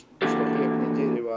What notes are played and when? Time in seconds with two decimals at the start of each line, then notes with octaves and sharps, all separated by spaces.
0.22 E3 A#3 D4 F#4 G4 A4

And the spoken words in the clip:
что хлеб не дерево,